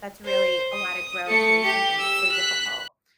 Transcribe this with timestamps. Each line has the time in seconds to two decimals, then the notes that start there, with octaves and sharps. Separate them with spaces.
0.25 C5
0.73 D#6
1.27 A3 C#7
1.64 G4
1.99 E6
2.32 F#6 B6